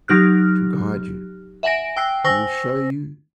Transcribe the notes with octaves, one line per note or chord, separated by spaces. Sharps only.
F#3 D#4 G4 F6 F#6
E5 F#5 G#5 A#6 D7
G5 E6 F#6 C7
C5 G#5 C#6 E6 A#6